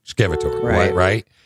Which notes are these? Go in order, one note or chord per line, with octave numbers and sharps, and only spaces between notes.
F#4 A4